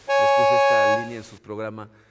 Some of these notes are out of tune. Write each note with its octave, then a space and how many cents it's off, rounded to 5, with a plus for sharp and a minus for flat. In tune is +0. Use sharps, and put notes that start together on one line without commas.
C#5 +0 G#5 +0